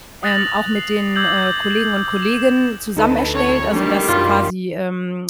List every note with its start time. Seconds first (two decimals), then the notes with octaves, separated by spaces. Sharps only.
0.23 D#6 F#6 A6 A#6 F7 F#7
0.75 C7
1.16 D6 E6 G6 G#6 F#7
1.38 G6
2.23 E7
2.97 D2 D#4 A4 B4
3.34 C4 E4 A4 C#5
3.73 D#3 G3 A3 D4
4.08 F#2 F4